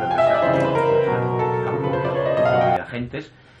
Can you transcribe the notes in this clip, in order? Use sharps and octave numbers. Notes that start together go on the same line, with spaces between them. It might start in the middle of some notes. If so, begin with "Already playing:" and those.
Already playing: C3 F3 F5 G5
G#5
E5
D#5
D5
C#3 E3 C5
C5
B4
A#4
B2 F#3
A4
C#3 F3
B4
C5
D5
C#5
D#5
B2 F#3 D#5
F5
F#5
G5